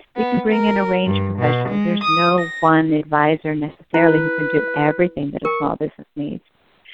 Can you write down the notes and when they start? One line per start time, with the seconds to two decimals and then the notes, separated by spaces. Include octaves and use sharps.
0.17 B3
0.51 A#4
1.06 G2
1.38 B2
1.68 G#3
2.03 D#6
2.38 A#6
3.94 E4 B4
5.45 A#4 C#6